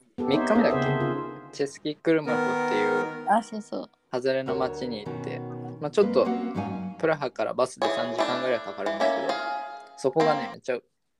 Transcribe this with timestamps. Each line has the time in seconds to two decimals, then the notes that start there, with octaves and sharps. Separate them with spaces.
0.18 B3 G4 A4
0.33 B3 C4 D#4 C5 C#5 E5
0.55 A#3 B3 C#4 G#4 A4
0.70 C#3 C4 C5 E5
0.84 D3 G#4 A4
1.01 F4
2.26 D#3 B3 A#4
4.46 D2 F#4 A#4 C#5
5.06 B2 D#3 C#4 F#4
6.01 G#3 A#3 C4 B4 D#5 F5
6.25 A#3 C4 C#4 F#4 F#5
6.55 G#2 F#3 C#4 D#4 F5 G#5
7.82 E3 A#3 G#4 C#5
8.18 A3 D4 E4
8.86 E3
9.00 A#3 C#4 E5
9.29 G#4 F5
10.20 A#3 C4